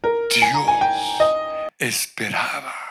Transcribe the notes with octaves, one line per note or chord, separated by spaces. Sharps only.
A#4
G#5
A#5
G#5
G5
D#5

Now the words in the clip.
Dios esperaba